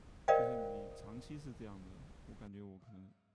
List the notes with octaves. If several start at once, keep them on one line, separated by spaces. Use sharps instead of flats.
A#4 C5 D5 D#5 F5 G5